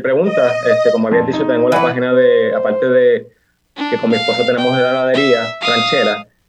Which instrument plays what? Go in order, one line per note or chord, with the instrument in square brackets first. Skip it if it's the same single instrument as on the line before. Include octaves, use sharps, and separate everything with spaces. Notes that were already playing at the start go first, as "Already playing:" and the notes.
[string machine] D#5
[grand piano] F2
D#4
[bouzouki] E3 B4 [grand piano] E5 F#5
[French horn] C5
[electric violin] D4
F5
G5
E5
F5 D#6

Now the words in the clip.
pregunta. Este, como habías dicho, tengo la página de, aparte de que con mi esposa tenemos la heladería, Franchella,